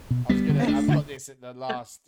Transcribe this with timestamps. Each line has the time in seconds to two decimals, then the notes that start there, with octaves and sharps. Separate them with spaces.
0.10 B2
0.29 D2 G3 B3
0.49 D3
0.63 B3
0.68 D2 A3 D4
0.88 D3